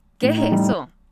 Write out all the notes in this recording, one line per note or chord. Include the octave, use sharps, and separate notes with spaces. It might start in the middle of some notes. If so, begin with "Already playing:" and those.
A2
D#4
G3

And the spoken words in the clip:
¿qué es eso?